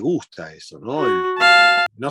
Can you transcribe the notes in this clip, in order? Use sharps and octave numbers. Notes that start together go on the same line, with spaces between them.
F#4
F5 A5